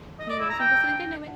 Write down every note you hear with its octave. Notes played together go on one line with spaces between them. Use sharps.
D#5
D5
E4
A#5
G5